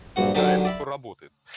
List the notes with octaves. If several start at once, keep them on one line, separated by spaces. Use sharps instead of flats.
A#1 G2 F#4 F#5
D3 D#3 F#3 D4 G4
D5 E5 B5